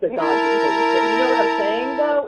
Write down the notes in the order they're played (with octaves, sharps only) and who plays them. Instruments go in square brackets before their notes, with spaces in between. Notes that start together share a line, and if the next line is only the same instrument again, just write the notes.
[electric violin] E4 A5 [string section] A#4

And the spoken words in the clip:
that God just takes care. You know what I'm saying though?